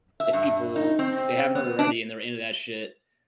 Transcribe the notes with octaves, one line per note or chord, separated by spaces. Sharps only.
E5
G2
D#4
C4
B3
D4